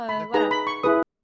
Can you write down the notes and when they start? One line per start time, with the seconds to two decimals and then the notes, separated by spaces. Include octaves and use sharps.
0.09 B5
0.34 D#4 G#4 B4 A#5
0.51 B5
0.67 C#6
0.83 E4 G#4 B4 D#6